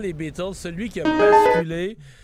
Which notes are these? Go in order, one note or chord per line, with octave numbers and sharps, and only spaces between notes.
D#4
G#4
A5
B4